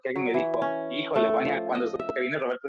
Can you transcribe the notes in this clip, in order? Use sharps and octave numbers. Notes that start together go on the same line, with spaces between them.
F#3
E3
C#4
A3
F3
D#5
E5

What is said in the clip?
que alguien me dijo, híjole, Vania, cuando supo que viene Roberto